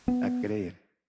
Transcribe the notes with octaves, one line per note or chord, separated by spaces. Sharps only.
B3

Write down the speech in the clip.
a creer,